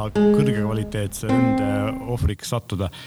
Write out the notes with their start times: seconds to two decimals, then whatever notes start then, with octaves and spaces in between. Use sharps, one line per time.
0.15 G#3
1.29 C4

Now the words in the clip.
kõrge kvaliteetse ründe ohvriks sattuda.